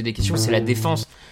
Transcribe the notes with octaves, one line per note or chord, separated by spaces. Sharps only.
G2
A2
A#2
A2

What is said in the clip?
des questions. C'est la défense,